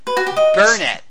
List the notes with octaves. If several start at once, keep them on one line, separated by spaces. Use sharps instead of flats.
B4
F#4
G4
D#5